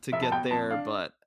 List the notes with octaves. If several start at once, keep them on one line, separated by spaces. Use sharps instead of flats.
F1 E5
A5
B2 G5
F2 A5
D4 F5